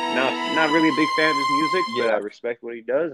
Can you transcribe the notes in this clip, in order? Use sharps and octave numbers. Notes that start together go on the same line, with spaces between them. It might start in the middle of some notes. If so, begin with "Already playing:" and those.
Already playing: B3 E4 A4 A#5
B5
C6